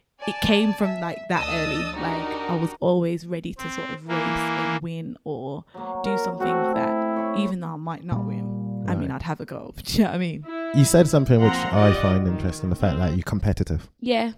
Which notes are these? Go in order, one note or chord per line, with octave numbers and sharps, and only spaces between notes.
D5 G#5 A5
E5
D2 D4 D#5 D#6 E6 A6
D4 D#4 F#4 G4 A#4
C4
E3 A#3
F#3 A#3
A#4
A3 C4 F#4
E4
C#5 D5 B5
A#2 G3
E4
F3 A#3 C4 F#5 A#5 C6
F4 G4 D5 D#5 F#5
D#3
C4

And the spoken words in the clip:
it came from like that early. Like I was always ready to sort of race and win or do something that even though I might not win, I mean I'd have a go. Do you know what I mean? You said something which I find interesting: the fact that you're competitive Yeah.